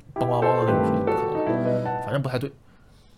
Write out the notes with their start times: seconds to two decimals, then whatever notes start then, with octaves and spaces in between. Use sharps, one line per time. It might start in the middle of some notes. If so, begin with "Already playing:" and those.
0.16 E4 G4
0.42 A4 C5
0.62 A4
0.68 G2 D#3 A3 C4 G4 B4
1.07 F#4 A4
1.35 D#4
1.46 B1 B2 G3 B3 E4
1.65 B4 D#5
1.85 F#5 A5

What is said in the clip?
梆梆梆的那种声音，不可能的。反正不太对，